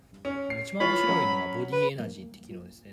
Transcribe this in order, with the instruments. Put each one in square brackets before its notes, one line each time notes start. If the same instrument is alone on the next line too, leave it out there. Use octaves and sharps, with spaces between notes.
[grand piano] C#4
C7
[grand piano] E3 F4 C#5 [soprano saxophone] B5
[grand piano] F#3 C#4
[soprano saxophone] B4